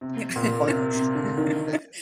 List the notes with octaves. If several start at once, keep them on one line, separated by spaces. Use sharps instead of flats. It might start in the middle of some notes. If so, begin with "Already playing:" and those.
C3
A#2
C3
C3
D3
D#3